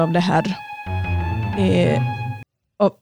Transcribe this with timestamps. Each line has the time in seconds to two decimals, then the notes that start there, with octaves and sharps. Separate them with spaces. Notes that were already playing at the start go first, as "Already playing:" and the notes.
Already playing: A5
0.53 G#5
0.86 F#2 G#5
1.04 F2
1.20 E2 A5
1.31 A2
1.43 G2
1.53 G2 G#5
1.69 B2
1.86 A#2 G#5
1.94 C3
2.03 B2
2.10 G#2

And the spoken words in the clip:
av det här, eh, av